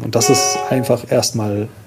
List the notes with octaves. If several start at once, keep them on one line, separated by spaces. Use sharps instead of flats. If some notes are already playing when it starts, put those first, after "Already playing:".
F#4 G#4
C#5
G#5
C#5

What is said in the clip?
Und das ist einfach erstmal